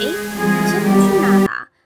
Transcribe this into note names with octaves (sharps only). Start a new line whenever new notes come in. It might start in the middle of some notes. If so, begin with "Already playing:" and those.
Already playing: G#3 G#4
E3 G3 G#3 C4 F4 G#4
D#3 F#3 G3 B3 G4